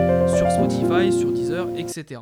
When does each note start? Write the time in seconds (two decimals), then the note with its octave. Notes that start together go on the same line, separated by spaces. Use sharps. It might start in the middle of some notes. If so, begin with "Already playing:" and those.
Already playing: F2 C3 F3 C4 G4 D5 F5
0.09 C5
0.20 C5
0.33 D5
0.45 F5
0.57 A#2 G3 C4
0.82 F4
0.95 F4